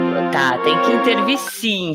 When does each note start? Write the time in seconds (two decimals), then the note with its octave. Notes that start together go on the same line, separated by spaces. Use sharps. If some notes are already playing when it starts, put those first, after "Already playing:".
Already playing: F3 C4 F4
0.58 C4 F4 A#4 C#5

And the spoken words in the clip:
prática. Tá, tem que Beijo. intervir sim,